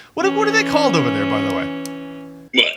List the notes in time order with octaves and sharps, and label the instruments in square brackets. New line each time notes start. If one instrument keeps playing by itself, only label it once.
[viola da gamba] E3 C#4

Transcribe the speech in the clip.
What what are they called over there, by the way? What?